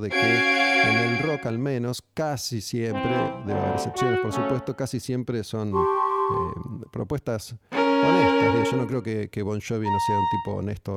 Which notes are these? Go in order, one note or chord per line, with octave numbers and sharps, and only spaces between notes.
C#4 F#4 F5 G#6 C7 D7
E3 C4
A#2 D3 F#3 G3 A3 C4
F#4
C#3 F#3 A3 C#4
G4 A5 C6 C#6
C#4 A#4
A#5